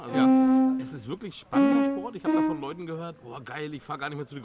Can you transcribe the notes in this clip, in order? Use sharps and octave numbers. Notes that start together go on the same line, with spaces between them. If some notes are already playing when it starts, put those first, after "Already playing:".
C4
C#4
D#4